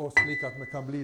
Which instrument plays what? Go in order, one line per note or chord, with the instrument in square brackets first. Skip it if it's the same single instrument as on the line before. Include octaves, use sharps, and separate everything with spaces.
[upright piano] B6